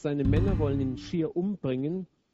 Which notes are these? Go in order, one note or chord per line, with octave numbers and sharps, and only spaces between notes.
G#2
C#4
D4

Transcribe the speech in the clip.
Seine Männer wollen ihn schier umbringen.